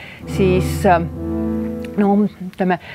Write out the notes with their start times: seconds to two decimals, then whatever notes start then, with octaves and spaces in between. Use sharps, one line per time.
0.23 E2 D3 C4
1.11 E2 E3 A3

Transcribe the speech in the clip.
siis no ütleme,